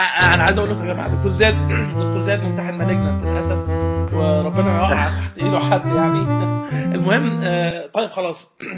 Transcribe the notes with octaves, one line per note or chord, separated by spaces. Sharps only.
F2 C3
A#2
E2
A2
F2 C3
E2
F2 D3
A2 E3
F3
A#2 G3
A2
G2
F2
E2 E3
F2
F2 E3
F2
F2
G2 F3
A2 G3
G2
E2
F2
C3 D4
C3
C3 E4
F3
E3
D3
C3
A#2 D4
D3 C4
F3
E3
A#3